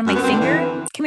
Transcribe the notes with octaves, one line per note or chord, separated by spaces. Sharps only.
F#2
B3
C4
D3
E3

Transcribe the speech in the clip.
of my finger? Come